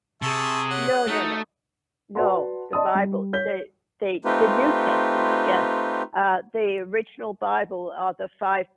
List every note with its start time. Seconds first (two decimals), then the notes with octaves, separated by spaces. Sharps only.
0.22 C3 G#4 E5 A5 C#6
0.71 C#4 F#5
1.07 A3 D#4 F#4
2.15 F#4 B4 D5 F#5 A5 C6
2.73 D5 D#5 A5 C6 D#6
2.95 G3
3.33 C#5 G6 B6 G7
4.25 A3 C4 D#4 F4 G4 B4